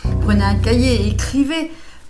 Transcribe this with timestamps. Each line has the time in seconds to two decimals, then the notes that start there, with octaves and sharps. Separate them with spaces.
0.05 B1 F#2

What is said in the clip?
Prenez un cahier, écrivez.